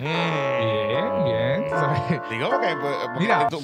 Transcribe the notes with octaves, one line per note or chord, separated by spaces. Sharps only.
A#4
G#3 C#4 E4 A4
G#3 C#4 E4
A3 D4 F4 B4
A3 D4 F4
A#3 D4 F4 A4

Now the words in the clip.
Mm. Bien, bien. tú sabes. Digo, porque, pues, porque Mira. tú,